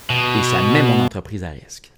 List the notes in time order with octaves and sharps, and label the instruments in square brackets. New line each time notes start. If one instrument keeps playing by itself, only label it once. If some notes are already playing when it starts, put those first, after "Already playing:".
[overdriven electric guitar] B2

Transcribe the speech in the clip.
et ça met mon entreprise à risque.